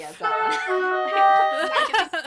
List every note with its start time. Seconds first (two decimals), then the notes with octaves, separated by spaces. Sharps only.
0.23 A4 F#5
0.31 D#5
0.39 F#5
0.68 F#4 D#5
0.79 F#5
0.91 D#5
1.11 G4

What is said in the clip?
as that one. like, if